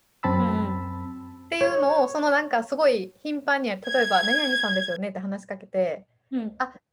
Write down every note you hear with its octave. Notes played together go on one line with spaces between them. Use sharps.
F#2 C4 A5 B5 E6
C#5
G#6